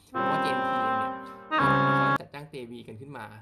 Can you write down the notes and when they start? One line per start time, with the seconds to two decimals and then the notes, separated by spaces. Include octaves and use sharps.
0.14 A#2 G3 C4 C#4
1.51 D#4
1.59 C#2 C#3 G3 C4 C#4